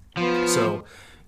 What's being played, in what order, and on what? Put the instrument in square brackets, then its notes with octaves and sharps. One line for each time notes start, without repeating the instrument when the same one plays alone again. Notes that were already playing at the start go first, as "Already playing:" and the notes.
[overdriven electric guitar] F3 [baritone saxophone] B3 [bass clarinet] F4